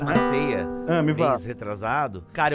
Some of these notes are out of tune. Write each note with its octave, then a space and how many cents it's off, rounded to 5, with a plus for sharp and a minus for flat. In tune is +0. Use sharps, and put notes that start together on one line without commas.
B3 +0 G4 +15 A#4 +0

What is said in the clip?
uma Aham. ceia ah, me vá. mês retrasado. Cara,